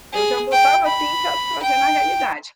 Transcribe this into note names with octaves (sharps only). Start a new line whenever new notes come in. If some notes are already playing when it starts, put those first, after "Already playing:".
G#4
G5
B5
G5